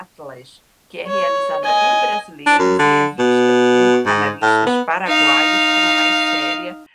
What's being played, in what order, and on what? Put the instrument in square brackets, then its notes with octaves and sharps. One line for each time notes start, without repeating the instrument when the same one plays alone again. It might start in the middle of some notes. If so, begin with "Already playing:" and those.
[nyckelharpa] C#5
D#5 G#5
[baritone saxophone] D4
F#2
D3
B2
G#2
A2
B3
[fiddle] D#4 F5